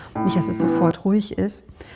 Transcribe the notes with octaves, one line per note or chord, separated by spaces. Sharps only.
A2
E3 B3